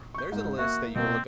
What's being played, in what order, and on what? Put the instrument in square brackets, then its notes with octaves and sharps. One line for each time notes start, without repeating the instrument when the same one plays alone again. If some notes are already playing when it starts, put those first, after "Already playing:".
[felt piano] C#6 G6
G#2
[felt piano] A#3 E5 [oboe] F#4
[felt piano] B2 A#3 [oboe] C4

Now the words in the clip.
there's a list that you can look